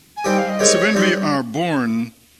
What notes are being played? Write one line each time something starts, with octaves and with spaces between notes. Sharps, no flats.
G#5
D#3 G3 C4 G4 G5
F5
D#5
D#3 G#3 C4 G4 C#5
G3 C4 D#4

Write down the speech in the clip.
So when we are born